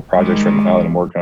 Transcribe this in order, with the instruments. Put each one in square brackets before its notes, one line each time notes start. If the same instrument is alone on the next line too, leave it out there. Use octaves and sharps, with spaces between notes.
[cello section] D#3 G3 G#3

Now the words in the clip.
projects right now that I'm working